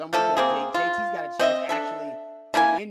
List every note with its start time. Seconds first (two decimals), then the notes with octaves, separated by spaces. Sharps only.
0.13 F3 A3 A4
0.37 A#3 C4 G#4
0.74 F4
1.39 C4 D#5 E5
1.69 D4 A4 E5
2.54 A3 A#3 E4 G#5